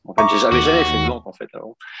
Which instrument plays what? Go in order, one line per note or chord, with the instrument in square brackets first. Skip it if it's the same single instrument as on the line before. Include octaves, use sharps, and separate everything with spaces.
[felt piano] E5 A#5 C#6 [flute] D6
[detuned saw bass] D#2 [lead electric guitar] F#4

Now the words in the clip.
En fait, j'avais jamais fait de vente en fait avant.